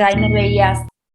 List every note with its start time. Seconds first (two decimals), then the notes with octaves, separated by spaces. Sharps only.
0.14 D#2 A#2 C#7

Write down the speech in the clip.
ahí me veías